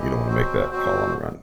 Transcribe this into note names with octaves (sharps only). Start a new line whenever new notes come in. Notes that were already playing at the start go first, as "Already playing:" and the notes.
Already playing: E3 A3 E4 G4 D#5
B2 F#3 C4 F#4 C5
B2 F#3 C4 F#4 C5